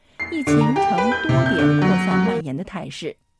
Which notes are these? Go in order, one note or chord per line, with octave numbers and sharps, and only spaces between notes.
C7
D3
A#5
G4
B4
G6
C3
G6
D3
F#3
F#3
A#3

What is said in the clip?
疫情呈多点扩散蔓延的态势，